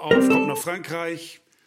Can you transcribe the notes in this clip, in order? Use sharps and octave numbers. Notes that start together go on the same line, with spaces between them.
G3 C4 A#4
A4